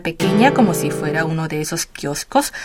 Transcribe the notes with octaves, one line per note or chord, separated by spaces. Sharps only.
C#3 E3 G3 D#4 A4 B4